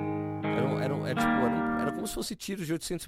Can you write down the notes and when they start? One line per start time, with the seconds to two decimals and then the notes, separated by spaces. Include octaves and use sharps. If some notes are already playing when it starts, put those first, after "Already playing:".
Already playing: G#2 D#3 G#3
0.44 G#2 D#3 G#3
1.17 D#2 D#3 G3 A#3